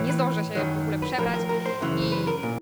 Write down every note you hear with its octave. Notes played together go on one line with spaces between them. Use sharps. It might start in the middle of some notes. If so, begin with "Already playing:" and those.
Already playing: A2 E3
B4
F#2 D#3 F#3
B4
A2 F3 A#4
A#4
A#4
C5
F#2 C#3 E3
B4
A#4
A#2